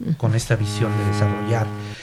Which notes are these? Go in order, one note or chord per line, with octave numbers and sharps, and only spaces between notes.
G#2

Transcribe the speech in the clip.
con esta visión de desarrollar